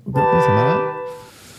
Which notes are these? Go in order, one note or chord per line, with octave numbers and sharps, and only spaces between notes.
D#3 G4 B4 A5